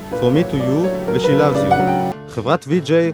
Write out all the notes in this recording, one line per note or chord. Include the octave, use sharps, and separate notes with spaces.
A#2 B4
F#3 C#5
F#3 D5
F#3 C#5
F#3 A#4
B4
C#3
B4
C#3 D5
F#5
F#3
G5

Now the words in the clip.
From me to you ו-She loves you. חברת VJ